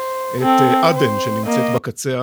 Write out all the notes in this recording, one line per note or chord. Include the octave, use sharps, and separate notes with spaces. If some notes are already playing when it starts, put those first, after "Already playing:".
Already playing: C5
C4 A4
C5
A#3 D#5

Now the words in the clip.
את עדן, שנמצאת בקצה